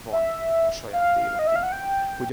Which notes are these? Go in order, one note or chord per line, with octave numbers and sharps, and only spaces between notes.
E5
F5
D#5
E5
F5
F#5
G5